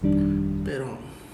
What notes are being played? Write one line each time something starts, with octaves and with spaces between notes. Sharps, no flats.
G1 F2 D#3 G3 D4